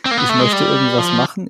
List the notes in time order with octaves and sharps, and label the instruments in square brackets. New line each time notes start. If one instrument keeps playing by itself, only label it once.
[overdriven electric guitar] C4
A#3
B3
A3
G#3
G3
F3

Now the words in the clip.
Ich möchte irgendwas machen.